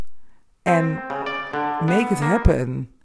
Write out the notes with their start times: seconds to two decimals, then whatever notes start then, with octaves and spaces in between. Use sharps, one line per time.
0.67 C4
1.10 C#3
1.26 D5
1.53 D3
1.88 B3
2.22 A#3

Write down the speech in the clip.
En make it happen.